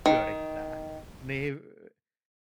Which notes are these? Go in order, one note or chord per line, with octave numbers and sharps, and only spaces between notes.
D#3